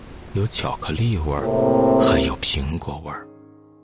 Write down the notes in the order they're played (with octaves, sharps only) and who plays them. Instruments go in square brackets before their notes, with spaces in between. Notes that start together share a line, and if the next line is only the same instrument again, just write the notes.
[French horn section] A2 C3 A#3 C4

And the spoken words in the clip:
有巧克力味儿，还有苹果味儿。